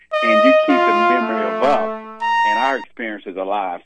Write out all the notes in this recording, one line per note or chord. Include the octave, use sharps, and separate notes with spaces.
D#5
F4
A3
A#5